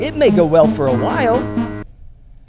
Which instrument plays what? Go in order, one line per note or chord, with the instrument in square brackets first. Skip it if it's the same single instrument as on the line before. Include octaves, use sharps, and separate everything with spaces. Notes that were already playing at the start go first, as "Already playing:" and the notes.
Already playing: [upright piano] G#2
[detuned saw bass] G#3
[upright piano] G#2 [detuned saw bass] A3
[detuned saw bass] A#3
[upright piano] A2
G#2
[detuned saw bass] B3
[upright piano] G#2 [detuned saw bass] B3
[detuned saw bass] A#3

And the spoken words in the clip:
It may go well for a while,